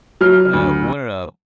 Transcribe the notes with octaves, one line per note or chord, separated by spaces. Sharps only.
F#3 F6
D2